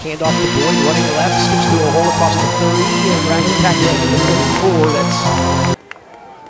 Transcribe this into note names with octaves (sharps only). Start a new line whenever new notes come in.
A#2 F3 B5
A5
A#2 F3 G#5
G5
G#2 E3 G#5
A#5
A#2 F3 B5
C6
G2 E3 C6
B5
E2 C3 E3 A#5
C6
A#2 F3
C#6
F2 C3 F3 B5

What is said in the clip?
Hand off to Boyd. Running left. Skips through a hole across the 30 and drags Boyd a tackler up to the 34. That's